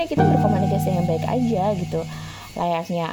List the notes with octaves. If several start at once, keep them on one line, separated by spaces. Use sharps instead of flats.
G2 D#3 A#3 F#5 G5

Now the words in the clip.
ya kita berkomunikasi yang baik aja gitu. Layaknya